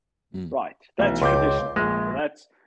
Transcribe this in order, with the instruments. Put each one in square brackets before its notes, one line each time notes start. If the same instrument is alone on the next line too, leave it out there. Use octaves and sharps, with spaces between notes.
[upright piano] B1 E3
[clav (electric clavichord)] C#2 [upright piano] C6 D6 G6
[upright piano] A#1 [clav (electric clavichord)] G#3